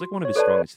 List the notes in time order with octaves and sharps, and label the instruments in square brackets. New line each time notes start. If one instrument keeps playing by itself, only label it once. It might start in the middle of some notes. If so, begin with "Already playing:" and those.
Already playing: [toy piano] F#4
[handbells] C#5
[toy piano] A4 D5 A5 [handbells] B4